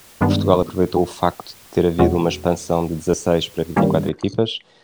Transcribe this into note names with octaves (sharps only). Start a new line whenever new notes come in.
G2 D#3 G#3 B3 D4
E2 B2 G#3 C#4 F#4
G2 D#3 G3 A#3 C#4